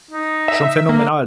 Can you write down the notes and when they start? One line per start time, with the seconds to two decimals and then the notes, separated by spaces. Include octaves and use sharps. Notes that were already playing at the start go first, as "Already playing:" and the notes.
0.11 D#4
0.48 E5
0.89 A#3